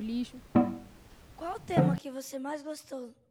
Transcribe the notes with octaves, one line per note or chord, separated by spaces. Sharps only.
A2 G3 B3 E4
D3 F3 C4